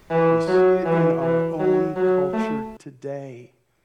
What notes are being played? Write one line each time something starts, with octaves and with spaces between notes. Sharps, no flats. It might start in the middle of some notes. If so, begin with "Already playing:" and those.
E3
F#3
E3
E3
F#3
F#3
A3